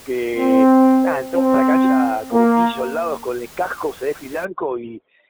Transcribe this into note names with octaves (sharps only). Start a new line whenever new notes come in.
C4
C4
A#3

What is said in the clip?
Que nada, entramos a la cancha como 15 soldados con el casco, se y blanco y